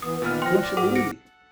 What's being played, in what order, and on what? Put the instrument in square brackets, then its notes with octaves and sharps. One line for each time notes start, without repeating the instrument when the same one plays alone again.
[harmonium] E3 B3 [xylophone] D#6
[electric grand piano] A#2 B3 F6 [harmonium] D#3
[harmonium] F3 [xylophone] G5 C6 [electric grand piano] F#6 A#6
[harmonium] D5
[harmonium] G#2 [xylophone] G#4 A#4 F#5 [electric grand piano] D6
[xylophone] A#6 C#7 D7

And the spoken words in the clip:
continue